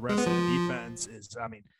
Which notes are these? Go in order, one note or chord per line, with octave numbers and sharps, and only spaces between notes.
G#3
B3
F3